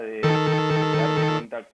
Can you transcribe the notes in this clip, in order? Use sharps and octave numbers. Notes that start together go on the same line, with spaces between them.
D#3 A4